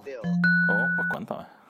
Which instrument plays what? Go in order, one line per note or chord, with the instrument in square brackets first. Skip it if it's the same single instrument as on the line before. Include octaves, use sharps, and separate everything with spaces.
[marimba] F3
[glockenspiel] F#6